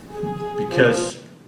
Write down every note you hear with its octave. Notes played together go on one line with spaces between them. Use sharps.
G#4
F3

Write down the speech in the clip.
because